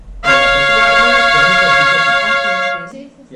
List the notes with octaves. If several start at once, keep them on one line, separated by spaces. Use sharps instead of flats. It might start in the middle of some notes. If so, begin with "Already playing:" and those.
C#5 F5